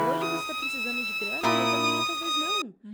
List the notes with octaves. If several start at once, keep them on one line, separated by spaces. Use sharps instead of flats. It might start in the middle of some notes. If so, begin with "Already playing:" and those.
Already playing: C#3 E3 B3 E4 B4
D#6
E6
A#2 A#3 E4 D#6
D#6